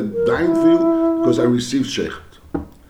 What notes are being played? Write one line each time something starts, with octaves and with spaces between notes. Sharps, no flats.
A#4
E4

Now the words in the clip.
Dayan for you because I received Sheikhat.